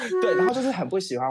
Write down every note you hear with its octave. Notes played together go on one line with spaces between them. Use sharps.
F#4